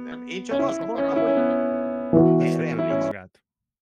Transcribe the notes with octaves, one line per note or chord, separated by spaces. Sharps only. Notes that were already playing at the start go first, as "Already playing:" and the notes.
Already playing: B3
C#4
E4
C#4
E4
C#4
B3
E3 B3 F#4
E4
C#4